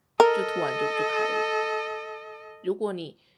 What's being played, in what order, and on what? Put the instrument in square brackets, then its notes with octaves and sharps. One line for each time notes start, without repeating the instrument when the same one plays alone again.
[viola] A4 D#5 [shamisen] A#4